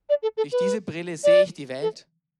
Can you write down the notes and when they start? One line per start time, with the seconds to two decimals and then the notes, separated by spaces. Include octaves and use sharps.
0.09 D5
0.23 A4
0.37 A4
0.52 B4
1.24 D5
1.82 A4